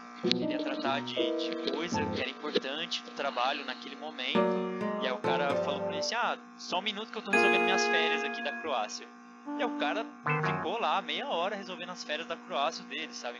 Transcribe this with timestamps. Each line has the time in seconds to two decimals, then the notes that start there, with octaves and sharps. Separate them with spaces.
0.23 B2 F3 F#3 B3
0.41 D4 D#4
0.85 B2 A#5
1.16 E4 A#4 B4 D#5
1.92 F2 G#2 C4 A5
4.35 F#3 A#3 D5
4.81 G#3
5.24 D#3 F3 A4
5.50 G2 F3 G3
7.33 A#3 F4 G#4 G#6 D#7
9.47 D4
10.26 D3 D#3 B3 C5
10.43 F#2 F3 F#3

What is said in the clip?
queria tratar de, de coisa que era importante do trabalho naquele momento, e aí o cara falou pra mim assim, ah, só um minuto que eu tô resolvendo minhas férias aqui da Croácia. E aí o cara ficou lá meia hora resolvendo as férias da Croácia dele, sabe?